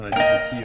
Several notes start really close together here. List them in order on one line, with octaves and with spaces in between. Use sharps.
G5 A#4 D#5